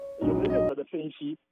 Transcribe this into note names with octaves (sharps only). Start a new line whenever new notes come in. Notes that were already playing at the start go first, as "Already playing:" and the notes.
Already playing: C#5
A#1 G#2 F#3
D#5